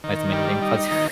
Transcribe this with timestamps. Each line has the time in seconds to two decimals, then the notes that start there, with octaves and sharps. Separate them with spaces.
0.04 D#3
0.32 G3
0.62 D#4
0.92 D#3